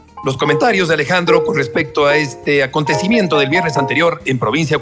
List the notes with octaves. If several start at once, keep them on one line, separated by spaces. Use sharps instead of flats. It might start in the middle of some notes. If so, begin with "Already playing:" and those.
G#5 C6
D#4 A#4 G#5 C6
D#4 A#4
F4 G#4 C5 F5 A#5
A#5
F4 G#4 C5 D#5 G#5
D#5
D#5 G#5
F5 A#5
D#4 G#4 C5 F5 A#5